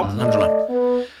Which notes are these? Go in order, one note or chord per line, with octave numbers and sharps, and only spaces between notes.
A3 A4 D5 D#5
B3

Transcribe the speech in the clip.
Hann er svona.